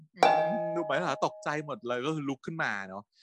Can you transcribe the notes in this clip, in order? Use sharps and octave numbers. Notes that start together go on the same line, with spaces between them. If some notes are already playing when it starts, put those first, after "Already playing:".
D#5 G5 G#5